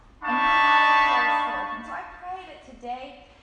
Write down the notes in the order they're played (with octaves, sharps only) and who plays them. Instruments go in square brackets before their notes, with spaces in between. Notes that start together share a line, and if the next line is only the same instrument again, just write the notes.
[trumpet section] D4 D#4 F5 A5 B5 C#6